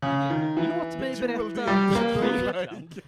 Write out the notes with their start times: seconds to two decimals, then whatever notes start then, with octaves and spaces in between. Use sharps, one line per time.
0.02 C#3
0.30 D#3
0.57 E3
1.67 G3
1.95 A#3
2.22 B3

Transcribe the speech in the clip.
I Grekland. Låt mig Bejeweled berätta... är inte ett roguelike.